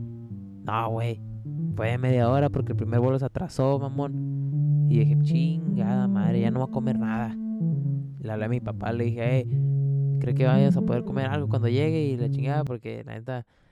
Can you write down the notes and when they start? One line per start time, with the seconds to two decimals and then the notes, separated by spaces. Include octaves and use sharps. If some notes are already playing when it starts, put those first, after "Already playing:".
Already playing: A#2
0.30 G2
0.68 A2
1.45 D3
1.58 E3
1.71 G2
1.83 G2
2.09 A#2
2.22 G2
2.60 A#2
2.69 A2
2.78 G2
2.88 A2
3.75 A#2
3.95 C#3
4.14 C#3
4.52 D3
5.30 E3
5.67 G3
6.23 E3
6.30 F3
6.37 G3
6.45 A3
6.83 A3
7.60 E3
7.72 C#3
7.85 C#3
8.37 A#2
8.50 A2
8.62 A2
8.75 G2
8.87 G2
9.00 A2
9.14 A#2
9.25 C#3
9.37 A#2
9.52 C#3
10.29 C#3
10.42 D3
10.54 G3
10.67 F3
10.80 A3
10.93 A3
11.05 G3
11.18 A2
11.31 G2
11.44 A2
11.83 A#2
12.20 C#3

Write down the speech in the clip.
No, güey, fue media hora porque el primer vuelo se atrasó, mamón. Y dije, chingada madre, ya no voy a comer nada. Le hablé a mi papá, le dije, hey, ¿cree que vayas a poder comer algo cuando llegue? Y la chingada, porque la neta